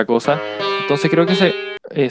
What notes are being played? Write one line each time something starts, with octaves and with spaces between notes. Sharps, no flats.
G#2
G3
G#3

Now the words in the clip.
la cosa. Entonces creo que se, eh,